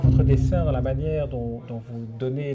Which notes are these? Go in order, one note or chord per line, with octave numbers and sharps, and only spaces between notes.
G#1 C#2 C3